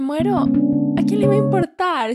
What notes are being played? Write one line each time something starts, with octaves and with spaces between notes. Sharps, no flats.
D3 B3
C#4
G#3 B3
D4
D3
G#3 B3
C#3 C#5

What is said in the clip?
muero, ¿a quién le va a importar?